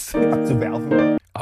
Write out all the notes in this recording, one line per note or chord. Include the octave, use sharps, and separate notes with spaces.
D#3 A#3 D#4 D5
D#3 A#3 D#4 C5
D5